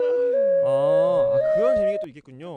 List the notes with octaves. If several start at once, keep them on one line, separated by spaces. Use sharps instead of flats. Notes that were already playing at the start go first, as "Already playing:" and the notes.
Already playing: B4
C#5
D#5